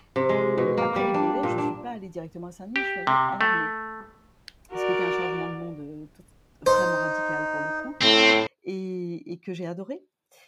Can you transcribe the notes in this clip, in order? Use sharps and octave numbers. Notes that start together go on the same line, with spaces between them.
C3
G#3
B2
A#3
G3
D4
A#2
D4
G4
C3
A3
F#4 A#4 D5
D#4 C5
A2 C4